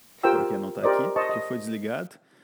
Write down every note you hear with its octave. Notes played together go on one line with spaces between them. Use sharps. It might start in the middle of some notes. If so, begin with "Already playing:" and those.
F4 G4 A#4 C5 G5 E6
G4 A#4 C5 D5 D#5
C5 D#5 A5 C#6
D#5